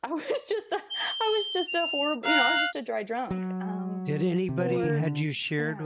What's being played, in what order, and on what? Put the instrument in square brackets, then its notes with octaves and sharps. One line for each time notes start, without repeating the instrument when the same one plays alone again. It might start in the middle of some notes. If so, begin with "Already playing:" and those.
[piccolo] G7
F7
[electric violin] F5 F#6 [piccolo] A#5
[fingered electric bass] F#3
C3
D3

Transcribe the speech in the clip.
I was just a, I was just a horrible, you know, I was just a dry drunk. Um, Did anybody, or, had you shared yeah.